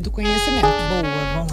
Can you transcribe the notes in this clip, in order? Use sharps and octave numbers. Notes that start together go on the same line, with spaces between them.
G#4
D4 G#4
C#4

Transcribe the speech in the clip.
do conhecimento. Boa, vamos